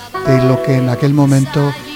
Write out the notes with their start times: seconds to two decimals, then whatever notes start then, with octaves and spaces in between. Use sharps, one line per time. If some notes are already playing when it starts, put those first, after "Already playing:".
0.14 F#4
0.25 E4
0.36 F#4
0.46 B4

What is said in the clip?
de lo que en aquel momento